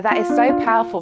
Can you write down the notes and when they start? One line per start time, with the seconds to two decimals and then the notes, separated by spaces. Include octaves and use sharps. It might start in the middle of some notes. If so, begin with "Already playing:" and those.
0.11 F4
0.30 D4
0.49 F4
0.67 F4